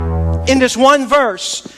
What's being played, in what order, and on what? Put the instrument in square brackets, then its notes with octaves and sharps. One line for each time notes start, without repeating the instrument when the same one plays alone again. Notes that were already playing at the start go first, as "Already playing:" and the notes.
Already playing: [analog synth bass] E2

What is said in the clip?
In this one verse,